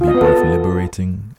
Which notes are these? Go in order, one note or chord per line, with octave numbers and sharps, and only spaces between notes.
F4
D#5
B3
A4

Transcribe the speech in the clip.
be both liberating